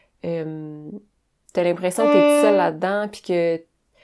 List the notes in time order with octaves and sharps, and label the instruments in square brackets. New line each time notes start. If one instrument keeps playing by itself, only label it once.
[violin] D4 [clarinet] D5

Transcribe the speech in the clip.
euh, tu as l'impression que tu es tout seul là-dedans puis que